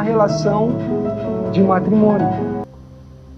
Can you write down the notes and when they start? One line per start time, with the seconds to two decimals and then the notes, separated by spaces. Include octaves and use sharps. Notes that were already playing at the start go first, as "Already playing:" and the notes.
Already playing: D#3
0.10 A3
0.29 D#3 E5
0.48 F#3 A3
0.67 A2
0.86 G#3 B3
1.05 A2 E5
1.24 F#3 A3
1.44 A2
1.62 F#3 A3
1.81 D#3
2.00 F#3 B3
2.09 G#5
2.19 A2 F#5
2.38 G#3 B3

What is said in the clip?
relação de matrimônio.